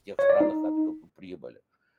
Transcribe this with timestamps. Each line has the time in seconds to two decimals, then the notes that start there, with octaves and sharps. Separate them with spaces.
0.19 C#5
0.30 D5
0.40 D#4